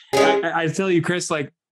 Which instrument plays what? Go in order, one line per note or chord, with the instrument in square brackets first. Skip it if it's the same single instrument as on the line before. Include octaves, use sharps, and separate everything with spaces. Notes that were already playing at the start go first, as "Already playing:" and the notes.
[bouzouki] G#3 C#4 G#4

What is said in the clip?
I, tell you, Chris, like